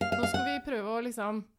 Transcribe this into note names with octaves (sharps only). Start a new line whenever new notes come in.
F5
F5
F5
F#5